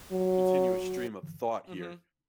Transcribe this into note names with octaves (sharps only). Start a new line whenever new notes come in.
F#3